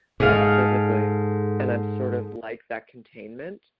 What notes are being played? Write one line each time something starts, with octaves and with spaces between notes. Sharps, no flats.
G#2 G#4 A4 F5